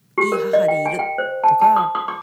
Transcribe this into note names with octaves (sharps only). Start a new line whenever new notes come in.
G4
A#4
D#5
G5
G#5
G5
C5
A5
A5
D#6
D#6
D6